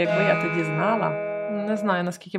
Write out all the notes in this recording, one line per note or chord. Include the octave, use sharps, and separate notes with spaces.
E3 G#3